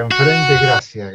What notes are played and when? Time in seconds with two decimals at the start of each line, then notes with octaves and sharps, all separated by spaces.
0.11 F#4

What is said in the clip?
enfrente. Gracias,